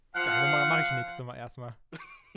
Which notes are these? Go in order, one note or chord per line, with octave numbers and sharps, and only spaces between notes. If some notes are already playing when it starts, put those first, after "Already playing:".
F3 F5 F#5